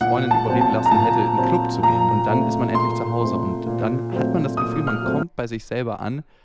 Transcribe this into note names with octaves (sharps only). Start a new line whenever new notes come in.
A#2 F#5
A5
F#3 C4
A5
A#5
A#2 A5
F#3 C4
A#2 A#5
A3 C4
A#2 C6
A3 C4
A#2
F#3 A3 C4
A#2 D#6
F6
F#3 A3 C4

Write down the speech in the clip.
Freundin überreden lassen hätte, in den Club zu gehen. Und dann ist man endlich zu Hause. Und dann hat man das Gefühl, man kommt bei sich selber an